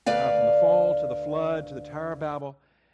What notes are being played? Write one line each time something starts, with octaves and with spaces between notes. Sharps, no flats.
D2 B4 D5 F5